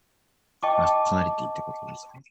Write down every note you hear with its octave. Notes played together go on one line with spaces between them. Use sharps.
D#5 G5 A5 C#6 D6